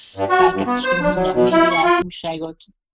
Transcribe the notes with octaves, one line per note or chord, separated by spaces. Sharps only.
G2
F#4
G2
B3
C5
D4
F#3
B2
E4
C#6
F4